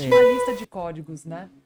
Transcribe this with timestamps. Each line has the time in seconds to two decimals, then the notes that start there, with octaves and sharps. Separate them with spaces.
0.12 B4